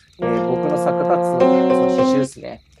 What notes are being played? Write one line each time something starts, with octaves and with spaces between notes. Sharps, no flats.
F3 A#3
F#3 C4
C4
C4